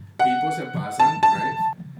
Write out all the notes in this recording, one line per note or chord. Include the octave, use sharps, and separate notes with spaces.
F#5
A5
A5